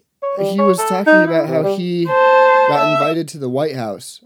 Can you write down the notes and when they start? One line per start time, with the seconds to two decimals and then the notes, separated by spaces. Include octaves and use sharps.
0.22 C#5
0.37 G3
0.58 C#5
0.78 A4
1.07 D#4
1.26 E4
1.48 C3
1.63 G3
2.09 C5 A5
2.78 E5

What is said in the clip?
he was talking about how he got invited to the White House.